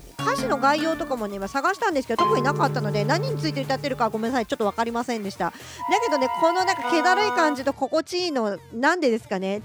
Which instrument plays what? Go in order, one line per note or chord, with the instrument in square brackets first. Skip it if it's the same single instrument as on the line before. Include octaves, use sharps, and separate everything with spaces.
[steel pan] C#3 [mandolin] C#5
[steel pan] A3 C4 [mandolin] A#3
[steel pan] D4 [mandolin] D5 F#6
[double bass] D3 [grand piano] G#3 F#4 A4 [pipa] C6
[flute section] F5 A#5 B5
[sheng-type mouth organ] B3 F#5